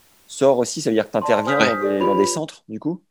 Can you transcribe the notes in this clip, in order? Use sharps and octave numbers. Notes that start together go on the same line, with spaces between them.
D5 A5 C6
C5 G#5 D#6 F6 G6 B6
G4 A4 D5
F4 G4 B4 C#5 B5 F7